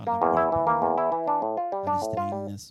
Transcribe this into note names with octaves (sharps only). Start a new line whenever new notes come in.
A#3
E2
E4
E3
A#3
E2
E4
E3
D4
A2
F4
G3
D4
A2
F4
G3